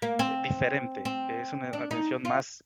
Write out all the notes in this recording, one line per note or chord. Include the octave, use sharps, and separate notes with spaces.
A#3
C4
C4
D4
D#4
F4